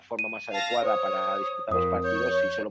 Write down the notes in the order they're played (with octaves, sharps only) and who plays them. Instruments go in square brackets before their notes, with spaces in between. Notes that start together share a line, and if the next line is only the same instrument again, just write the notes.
[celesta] D#7
[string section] F5 A#6 [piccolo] A5
[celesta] C5 [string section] C#5 [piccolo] D#6
[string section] F2 [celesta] A#4 D#6
[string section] C#5 [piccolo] G6